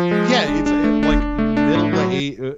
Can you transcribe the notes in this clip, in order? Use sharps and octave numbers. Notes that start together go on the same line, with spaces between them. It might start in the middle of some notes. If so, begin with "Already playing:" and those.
Already playing: F3
G#3
G#3
D4
D4
A3
D4
D4
A3
D4
A2
F#3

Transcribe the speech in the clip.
yeah it's uh, like middle age